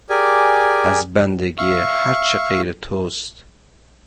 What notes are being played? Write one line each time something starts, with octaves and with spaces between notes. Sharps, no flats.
G4 G#4 A#4 D5 G#5
E5 F5 C#6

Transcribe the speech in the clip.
از بندگی هرچه غیر توست